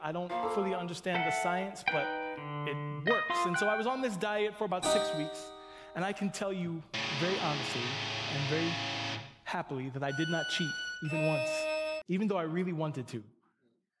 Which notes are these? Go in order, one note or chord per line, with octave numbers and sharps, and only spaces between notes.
F3 A#3 F5 B5
A4 A#5 D6
A4 E5 F#5
D#4 B4 G5
D3
D#5 D#6
F4 F5 C6 D#6 E6
G5 F#6
D#4 G4 F#5 G5 D6
A2 C#3
F#6
D#4 E7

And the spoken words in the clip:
I don't fully understand the science, but it works. And so I was on this diet for about six weeks, and I can tell you very honestly and very happily that I did not cheat even once, even though I really wanted to.